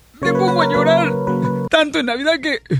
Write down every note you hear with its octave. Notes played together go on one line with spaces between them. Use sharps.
C#3 F#3 A#3 C#5
B4
B4
A#4
C#3 F#3 A#3 B4
C#3 F#3 A#3 B4
B4